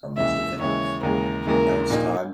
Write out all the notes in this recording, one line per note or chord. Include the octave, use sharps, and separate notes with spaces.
D#2 C#3 E3 G#3 E5
D#2 C#3 E3 G#3 C#5
D#2 C#3 E3 G#3 A#4
D#2 C#3 E3 G#3 A#4
A#1 A#2 A#3 D#4